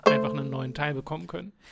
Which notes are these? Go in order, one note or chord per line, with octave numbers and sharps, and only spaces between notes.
A3 C5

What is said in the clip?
einfach einen neuen Teil bekommen können.